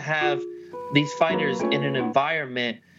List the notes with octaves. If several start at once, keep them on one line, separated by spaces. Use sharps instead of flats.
F4 G#4
B4
F#3 A#3 B4 A#5 E6
A3 A#3 C#4 F4
D4 E4 F#5